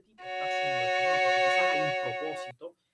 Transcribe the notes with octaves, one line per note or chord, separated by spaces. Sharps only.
F#4 C#5